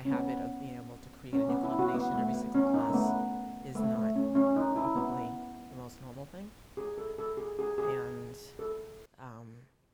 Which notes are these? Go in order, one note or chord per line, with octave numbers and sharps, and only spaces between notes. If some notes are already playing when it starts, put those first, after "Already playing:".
C#4
B3
C#4
B3
E4
F#4
B3
A3
B3
C#4
D#4
A3
B3
A3
A3
C#4
C#4
D#4
E4
B3
G#4
A4
A4
G#4
G#4
G#4
A4